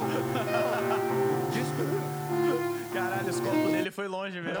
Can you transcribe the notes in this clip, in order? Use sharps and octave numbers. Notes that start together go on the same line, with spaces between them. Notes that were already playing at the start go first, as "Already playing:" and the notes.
Already playing: A2 C3
A#2
A#2 D#5
A#2 G4
A#2
A2 C3
A#2 D3
A#2
A2 F4
A#2
A2 C3
A#2
D#4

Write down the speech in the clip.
Não, desculpa. Caralho, os copos tô- dele foi longe mesmo.